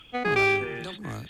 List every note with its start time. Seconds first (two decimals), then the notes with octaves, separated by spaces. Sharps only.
0.13 B3
0.25 G#4
0.36 G4